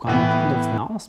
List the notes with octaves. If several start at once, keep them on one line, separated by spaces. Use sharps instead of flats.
A2 E3 B3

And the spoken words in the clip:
même beaucoup d'itinérance.